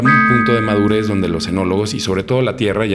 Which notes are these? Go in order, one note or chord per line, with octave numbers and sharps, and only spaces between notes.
A3 D#6 G6 G#6 B6 C#7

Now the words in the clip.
un punto de madurez donde los enólogos y sobre todo la tierra ya